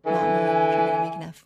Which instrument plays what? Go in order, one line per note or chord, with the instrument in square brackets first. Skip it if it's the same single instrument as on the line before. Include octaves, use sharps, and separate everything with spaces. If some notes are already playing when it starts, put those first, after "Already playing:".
[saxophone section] D3 E3 [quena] G#5